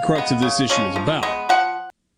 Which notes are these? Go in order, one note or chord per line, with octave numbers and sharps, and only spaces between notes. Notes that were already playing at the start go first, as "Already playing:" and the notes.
Already playing: F5
G#3 B3
C#3
F3 G#3 C#4
F3
G#3 B3
F3 F#5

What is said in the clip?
crux of this issue is about.